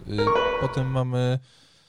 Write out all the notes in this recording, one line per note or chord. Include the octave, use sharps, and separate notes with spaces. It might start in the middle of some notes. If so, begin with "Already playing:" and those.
A#4
C#6
B4